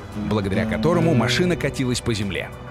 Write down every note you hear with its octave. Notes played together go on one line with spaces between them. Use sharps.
G#2
A2
B2